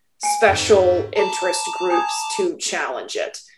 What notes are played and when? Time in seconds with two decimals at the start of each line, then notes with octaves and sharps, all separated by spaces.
0.23 G#5 D7
0.48 F2 G#2
1.16 A5 A#5 D6
1.90 G#5 D#6 G#6